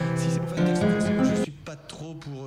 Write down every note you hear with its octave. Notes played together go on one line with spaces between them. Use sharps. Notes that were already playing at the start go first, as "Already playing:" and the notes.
Already playing: C3 E3
D3 F3
E3 G#3
E3 G#3
C4
G#3 B3